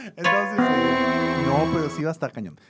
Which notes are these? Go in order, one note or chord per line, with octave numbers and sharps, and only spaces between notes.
F4 B4 C#5
E2 B3 C4 E4 C#6